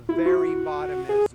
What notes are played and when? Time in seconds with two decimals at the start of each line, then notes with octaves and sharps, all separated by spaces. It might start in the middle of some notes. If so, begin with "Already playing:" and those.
0.09 E4
0.26 F#4
1.09 G#4